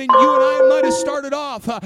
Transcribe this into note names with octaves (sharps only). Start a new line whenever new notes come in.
C6
C5 D6
C5
C5
E4